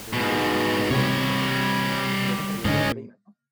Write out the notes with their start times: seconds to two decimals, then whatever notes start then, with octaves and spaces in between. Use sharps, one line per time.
0.13 G#2 B2
0.91 C3 G3 C#5
2.65 G#2 D3 C#4 D#5